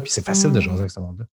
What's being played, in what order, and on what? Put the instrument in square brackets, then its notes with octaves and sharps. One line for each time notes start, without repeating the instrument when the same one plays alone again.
[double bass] G3